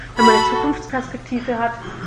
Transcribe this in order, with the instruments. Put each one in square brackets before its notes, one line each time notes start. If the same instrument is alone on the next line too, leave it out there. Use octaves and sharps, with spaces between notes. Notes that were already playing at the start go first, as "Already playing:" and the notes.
[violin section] F#4 A4 B5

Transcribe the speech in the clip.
wenn man eine Zukunftsperspektive hat.